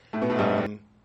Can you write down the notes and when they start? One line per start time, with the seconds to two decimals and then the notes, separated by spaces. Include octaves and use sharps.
0.13 A2 A3
0.22 B2 B3
0.30 A2 A3
0.39 G2 G3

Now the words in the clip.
um,